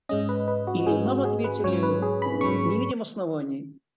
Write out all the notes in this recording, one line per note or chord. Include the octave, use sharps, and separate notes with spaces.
G#2 G#3 C#4 D#5
B4
B4
F#4
G#2 G#3 C#4 G#4
F#4
G#4
B4
G#2 F#3 C#4 C#5
B4
G#4
B5
G#2 F#3 C#4 C#6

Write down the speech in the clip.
И нам ответили, не видим оснований,